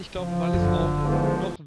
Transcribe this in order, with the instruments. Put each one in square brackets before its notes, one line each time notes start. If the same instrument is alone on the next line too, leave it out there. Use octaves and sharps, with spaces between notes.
[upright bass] C#3 [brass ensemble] F3
[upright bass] F#1 F#2 [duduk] D3
[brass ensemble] E2 G#2 F3